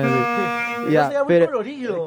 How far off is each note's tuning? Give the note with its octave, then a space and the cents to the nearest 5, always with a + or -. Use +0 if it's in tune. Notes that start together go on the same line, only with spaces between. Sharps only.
A#3 +30